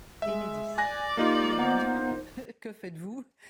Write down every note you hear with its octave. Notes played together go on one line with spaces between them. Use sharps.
G#3 E5
D5 G#5 F#6 A#6
A#3 D#4 F4 G4
B3 C5 F#5 A#5